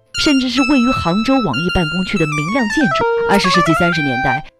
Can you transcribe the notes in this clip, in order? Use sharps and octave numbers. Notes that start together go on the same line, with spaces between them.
F6
F6
E6
F6
F6
E6
D6
C#6
A#5
A5
G5
E5
A#4
C#5
D5
E5
F5
G5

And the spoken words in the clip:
甚至是位于杭州网易办公区的明亮建筑。二十世纪三十年代，